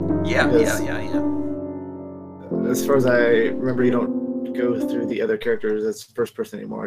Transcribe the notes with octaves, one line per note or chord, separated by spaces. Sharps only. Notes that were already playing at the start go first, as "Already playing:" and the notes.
Already playing: F#2 C#3 E3 E4
D#4
D4
D#4
D4
D#4
D4
C3 F3 A3
D4
C4
B3
C4
C4
D4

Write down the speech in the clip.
Yeah, because- yeah, yeah, yeah. As far as I remember, you don't go through the other characters as first person anymore.